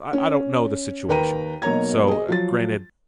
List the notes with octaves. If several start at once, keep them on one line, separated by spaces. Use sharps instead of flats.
C#4
D#2 A#4 B4 G5 A#5 D#7
B1 B2 A#3 C#5 A#5 G#6
G#4 D#5
F3 F#3 A6